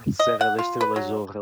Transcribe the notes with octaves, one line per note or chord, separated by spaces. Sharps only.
D#5
F#5
F4
B4
F#3